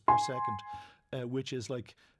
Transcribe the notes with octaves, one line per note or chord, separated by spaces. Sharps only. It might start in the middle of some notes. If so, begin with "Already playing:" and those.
G#5 C6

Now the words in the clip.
per second, uh, which is like.